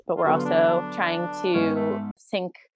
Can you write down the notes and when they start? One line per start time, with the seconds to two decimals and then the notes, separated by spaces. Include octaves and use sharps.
0.18 F4
0.24 D3 F#3 B3 F#4
0.39 F4
0.45 D4
0.67 D4
1.54 G#2 G#3 B3 C#4
1.76 A3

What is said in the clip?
But we're also trying to sync